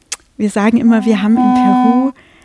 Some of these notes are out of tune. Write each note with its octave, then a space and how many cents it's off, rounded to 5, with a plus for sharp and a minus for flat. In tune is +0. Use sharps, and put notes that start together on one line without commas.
B3 +40
B3 +30